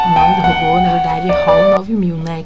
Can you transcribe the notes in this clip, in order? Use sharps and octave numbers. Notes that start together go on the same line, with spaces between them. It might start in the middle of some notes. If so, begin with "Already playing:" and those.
Already playing: F#5 A5
G5
F#5
D5
D5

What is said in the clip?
O nome do robô, na verdade, é Hall 9000, né?